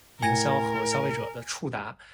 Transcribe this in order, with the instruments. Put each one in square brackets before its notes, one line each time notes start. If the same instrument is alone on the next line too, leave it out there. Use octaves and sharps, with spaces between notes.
[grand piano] A2 [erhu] A#4 [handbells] G#5 G#6 A#6